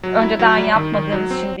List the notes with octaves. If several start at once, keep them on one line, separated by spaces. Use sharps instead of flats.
F#3
E4
F#3
G3
D#3
D#3
F#3
C4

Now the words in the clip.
önceden yapmadığınız, şimdi